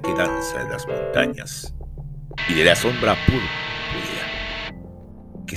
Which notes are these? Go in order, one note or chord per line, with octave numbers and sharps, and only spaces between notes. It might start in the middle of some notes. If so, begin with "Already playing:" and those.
E4 B4 C#5 A5 C#6
B4 G#5 B5 G6
G4 A4 B4 C5 D5 E5
B3 C#4 A4
D#3 A3